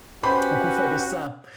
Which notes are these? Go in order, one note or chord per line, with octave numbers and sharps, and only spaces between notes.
C#4 F#4 G4 B4 C5 B5